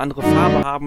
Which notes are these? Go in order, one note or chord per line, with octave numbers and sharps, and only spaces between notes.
F#2 D3 G#3 D#4 F#4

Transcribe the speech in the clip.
andere Farbe haben.